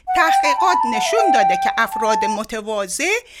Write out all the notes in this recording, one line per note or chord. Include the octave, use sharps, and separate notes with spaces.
F#5
G5
B5
A5
B5
A5
F#5
E5
G5
A5